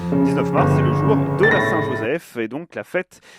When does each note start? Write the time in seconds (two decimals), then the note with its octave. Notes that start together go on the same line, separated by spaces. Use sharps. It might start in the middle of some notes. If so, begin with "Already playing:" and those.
Already playing: F2
0.12 C#3
0.58 G1
1.04 C#3
1.43 A6
1.51 A2 A#6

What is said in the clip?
19 mars, c'est le jour de la Saint-Joseph et donc la fête